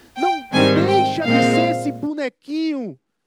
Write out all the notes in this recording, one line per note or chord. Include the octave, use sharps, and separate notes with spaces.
G5
G#2 D#3 G3 C4 G#5
G5
A#2 G#3 C4 F5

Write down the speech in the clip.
Não deixa de ser esse bonequinho